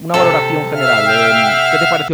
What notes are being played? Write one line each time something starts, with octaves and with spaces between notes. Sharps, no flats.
C3 A4
E5 F5 F6
G5
F#5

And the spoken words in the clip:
una valoración general. Em, ¿Qué te pareció